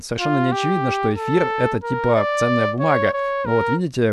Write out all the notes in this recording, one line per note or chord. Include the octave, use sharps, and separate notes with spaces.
F4
G4
A4
A#4
D5
C#5
C#5
A#4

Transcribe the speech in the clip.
совершенно не очевидно, что эфир— это, типа, ценная бумага. Но вот, видите,